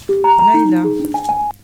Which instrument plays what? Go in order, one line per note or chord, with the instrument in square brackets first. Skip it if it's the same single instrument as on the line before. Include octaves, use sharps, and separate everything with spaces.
[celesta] G4
A#5
A#5
D#4
D#4
G#4
D4
G#5
G#5